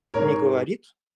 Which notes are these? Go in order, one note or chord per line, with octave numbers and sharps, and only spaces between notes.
G#2 A#4 C#5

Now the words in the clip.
не говорит,